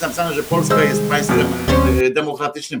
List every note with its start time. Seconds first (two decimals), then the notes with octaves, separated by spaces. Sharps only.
0.50 C3 D#3 G3
0.70 G#3 C5 E6
1.29 F2 B2
1.68 D#2 G3 C4 C#4 C5 C#6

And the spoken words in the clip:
napisane, że Polska jest państwem demokratycznym,